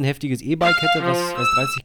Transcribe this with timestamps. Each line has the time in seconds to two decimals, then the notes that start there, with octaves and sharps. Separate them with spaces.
0.62 F5
1.01 F3
1.40 E6